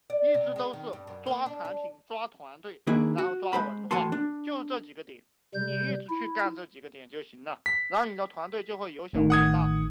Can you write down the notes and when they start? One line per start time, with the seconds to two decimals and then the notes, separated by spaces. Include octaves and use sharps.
0.10 D5
0.34 C3
0.56 G#3
0.73 D#3
0.93 G2
1.07 F#2
1.26 A#3
1.46 D4
1.65 D4
2.87 D#3 A#3 D4 E4 G#4
3.18 F#4
3.53 G#3 C5 B5
3.91 A2 E3 F#4 G#5 A5 C6
4.12 D4
5.54 C3 G3 G6
6.10 E4
7.66 B6
9.13 A1 A2 D#3
9.30 F#5 D#6 G#6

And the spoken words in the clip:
一直都是抓产品、抓团队，然后抓文化。就这几个点，你一直去干这几个点就行了，然后你的团队就会由小变大，